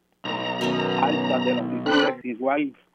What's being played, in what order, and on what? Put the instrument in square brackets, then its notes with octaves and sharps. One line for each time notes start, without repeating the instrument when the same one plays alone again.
[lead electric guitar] B1 [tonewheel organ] A#5
[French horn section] F#2 [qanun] B2 D#3 B3
[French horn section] C4 A4 [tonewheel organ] D4 B5 F#6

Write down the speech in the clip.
eh, altas de longitud desigual